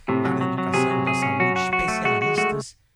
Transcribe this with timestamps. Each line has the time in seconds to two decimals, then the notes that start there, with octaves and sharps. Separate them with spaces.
0.08 A2 C3
0.25 F#3
0.41 F#3
0.58 F#3
0.74 C3 G#4
0.90 F#3
1.07 G#4
1.22 C#4
1.39 F#3 F#4
1.56 F#4
1.73 F#4
1.88 A3
2.05 G#3 F#4
2.22 G#3 F#4
2.37 A3 F#4